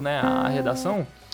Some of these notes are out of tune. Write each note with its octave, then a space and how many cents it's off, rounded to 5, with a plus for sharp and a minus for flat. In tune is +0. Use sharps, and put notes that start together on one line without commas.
C4 -15